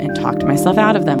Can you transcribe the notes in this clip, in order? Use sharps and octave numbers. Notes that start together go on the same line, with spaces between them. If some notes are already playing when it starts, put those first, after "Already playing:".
Already playing: D#3 G3 D4 F4
G5
D#5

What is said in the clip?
and talked myself out of them